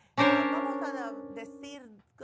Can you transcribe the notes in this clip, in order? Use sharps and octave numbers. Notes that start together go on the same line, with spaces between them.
C#4 D4 A#4 C5 C#5